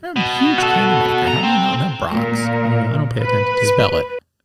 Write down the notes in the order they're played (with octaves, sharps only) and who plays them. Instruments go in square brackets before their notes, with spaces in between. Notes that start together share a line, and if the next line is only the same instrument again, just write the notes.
[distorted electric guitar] B2
[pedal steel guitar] F#4 A4
[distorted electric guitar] A#5
C4
[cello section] A#2 A#4
B4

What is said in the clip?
They're a huge candy maker. How do you not know Brach's? I don't know. I don't pay attention to Spell it.